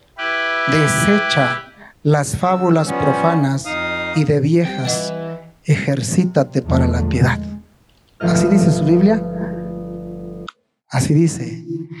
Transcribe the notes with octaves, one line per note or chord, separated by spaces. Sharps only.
E4 G4 B4
C#3 E6
F3 G3 B3 C#4
F2 D#4 F5 D#6
G3 C4 G5
E3 D#5 F#5
C3
E2 A2 D3 F3 G#3 A3
G#3
G1 F3 A3 D#5 F6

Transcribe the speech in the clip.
Desecha las fábulas profanas y de viejas, ejercítate para la piedad. Así dice su Biblia. Así dice,